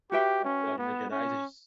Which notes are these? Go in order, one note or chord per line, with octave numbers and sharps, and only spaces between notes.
F#4 G4 B4 E5 G5
C#4
B3
C#4